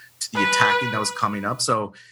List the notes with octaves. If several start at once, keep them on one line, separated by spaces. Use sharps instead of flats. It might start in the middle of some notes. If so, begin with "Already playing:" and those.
B4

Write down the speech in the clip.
to the attacking that was coming up. So,